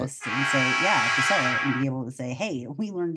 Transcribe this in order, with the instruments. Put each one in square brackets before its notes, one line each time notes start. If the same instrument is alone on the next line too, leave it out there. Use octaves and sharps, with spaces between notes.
[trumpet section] A3 A#3 C#4 E4 G4 G#4